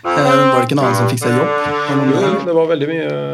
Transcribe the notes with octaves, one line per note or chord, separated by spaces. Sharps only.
F2
C4
G2
D3
C#3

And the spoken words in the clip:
Var det ikke en annen som fikk seg jobb? jo, jo, det var veldig mye